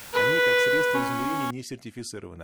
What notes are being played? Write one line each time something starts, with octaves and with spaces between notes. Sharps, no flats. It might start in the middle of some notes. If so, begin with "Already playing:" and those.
B4
C#4